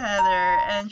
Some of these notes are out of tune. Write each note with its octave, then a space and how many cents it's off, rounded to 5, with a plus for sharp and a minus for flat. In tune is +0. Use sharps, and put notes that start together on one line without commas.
A#5 +5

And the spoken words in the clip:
Heather, and